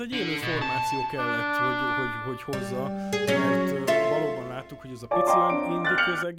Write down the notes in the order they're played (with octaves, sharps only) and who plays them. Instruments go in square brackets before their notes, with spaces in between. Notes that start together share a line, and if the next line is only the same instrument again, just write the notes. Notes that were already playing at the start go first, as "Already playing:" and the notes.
[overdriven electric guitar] D3
B2
A5
[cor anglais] D4
[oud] G3
G#4
F#3 C#4
F4 A4 E5
[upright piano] F4 C#5 D5 G#5 A5 D6
D#5 F5 G5 A#5 C6 D6
C4 D4 D7
F6 F#6 A6
F6 G6 C#7 F7 F#7